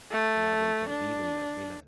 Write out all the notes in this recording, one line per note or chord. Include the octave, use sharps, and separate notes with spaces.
A3
D4